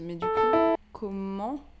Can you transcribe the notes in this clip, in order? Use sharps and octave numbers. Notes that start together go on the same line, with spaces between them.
A4
A4
E4